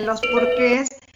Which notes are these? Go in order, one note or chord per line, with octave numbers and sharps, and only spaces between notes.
B4 D7 F7
E5
B4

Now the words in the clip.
los porqués